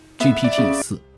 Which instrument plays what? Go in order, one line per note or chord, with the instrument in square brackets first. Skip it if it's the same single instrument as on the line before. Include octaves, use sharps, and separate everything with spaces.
[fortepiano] B3 [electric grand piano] E5
[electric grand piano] D5
[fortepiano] C#3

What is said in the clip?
，GPT 四，